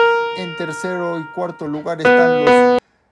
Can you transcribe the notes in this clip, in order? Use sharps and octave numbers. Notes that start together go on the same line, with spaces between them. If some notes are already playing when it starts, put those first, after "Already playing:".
Already playing: A#4
B3
B3